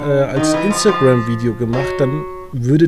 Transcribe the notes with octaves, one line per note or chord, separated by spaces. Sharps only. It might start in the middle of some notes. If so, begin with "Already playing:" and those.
Already playing: D3
D#3
E3
F3
F3
F#3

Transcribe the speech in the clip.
äh, als Instagram-Video gemacht, dann würde